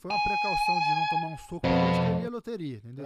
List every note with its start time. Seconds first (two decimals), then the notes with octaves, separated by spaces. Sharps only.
0.11 G#5
1.64 F2 B2